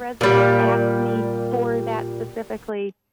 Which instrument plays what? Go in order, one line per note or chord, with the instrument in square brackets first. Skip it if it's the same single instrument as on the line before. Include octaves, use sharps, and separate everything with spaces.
[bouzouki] A#2 G3